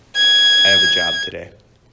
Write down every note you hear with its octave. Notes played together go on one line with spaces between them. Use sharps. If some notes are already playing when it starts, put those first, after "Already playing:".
G#6